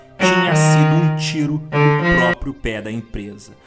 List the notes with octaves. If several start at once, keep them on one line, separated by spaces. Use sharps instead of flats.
F#3
D#3
D3
F3